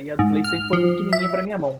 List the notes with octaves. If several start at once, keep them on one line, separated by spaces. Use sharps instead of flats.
G#2
F6
F3
E5